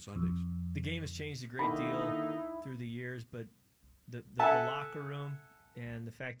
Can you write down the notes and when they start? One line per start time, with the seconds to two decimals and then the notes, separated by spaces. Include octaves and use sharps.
0.16 F2
1.59 D3 D#3 A#3 D#4 E4 B5
4.39 A4 E5 F#5 G#5 A5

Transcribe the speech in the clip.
Sundays. the game has changed a great deal through the years, but the, the, the locker room and the fact